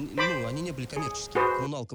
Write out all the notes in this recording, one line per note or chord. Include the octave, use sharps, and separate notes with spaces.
C5 B5 D6
G#4
F#4 G#4 B4 C5